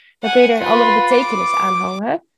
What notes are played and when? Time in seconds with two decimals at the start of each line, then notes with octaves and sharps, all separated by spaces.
0.23 F#5 G#5
0.59 F4 B4
1.11 D6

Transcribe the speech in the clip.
Dan kun je er een andere betekenis aan hangen.